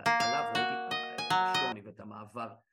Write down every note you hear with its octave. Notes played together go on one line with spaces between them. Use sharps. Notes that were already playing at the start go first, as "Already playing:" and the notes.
A#3
F5
F#4
D#5
G#5
F#3
D#5